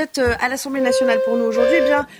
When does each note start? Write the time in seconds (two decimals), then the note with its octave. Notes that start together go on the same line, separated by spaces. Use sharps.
0.77 C5
1.54 C5 D5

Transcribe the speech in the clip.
êtes à l'Assemblée nationale pour nous aujourd'hui. Eh bien,